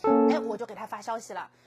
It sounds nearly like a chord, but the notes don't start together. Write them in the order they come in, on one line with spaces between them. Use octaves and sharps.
A4 C#4 A#3